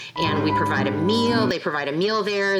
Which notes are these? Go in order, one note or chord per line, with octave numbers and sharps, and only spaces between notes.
B5
G#2 G3 D4 C6
B5
G#2 G3 D4
B2 B3 D4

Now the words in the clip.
and we provide a meal. They provide a meal there.